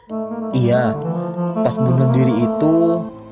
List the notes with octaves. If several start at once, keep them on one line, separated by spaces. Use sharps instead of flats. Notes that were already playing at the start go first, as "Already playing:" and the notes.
A3
A#3
A3
G3
G3
A3
A3
D3
E3
F3
F3
A3
A3
F3
A3
A#3
A3
A#3
A3